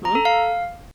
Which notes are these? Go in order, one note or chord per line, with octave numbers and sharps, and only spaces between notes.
A#5
A4
F5